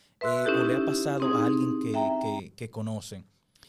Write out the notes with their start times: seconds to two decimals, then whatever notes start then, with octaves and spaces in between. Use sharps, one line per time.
0.21 B4 E5 C6 E6 F#6
0.45 C#4 D#4 E4 G4 A4
1.20 C4 D#4 G#4
1.94 E5 G5 A#5